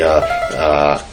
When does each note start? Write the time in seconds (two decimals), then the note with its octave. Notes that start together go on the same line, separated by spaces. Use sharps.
0.22 E5
0.30 F5
0.42 E5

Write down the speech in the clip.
uh,